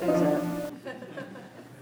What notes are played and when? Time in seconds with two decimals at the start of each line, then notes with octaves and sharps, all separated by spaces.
0.02 F4
0.08 D#4
0.14 F3
0.20 D4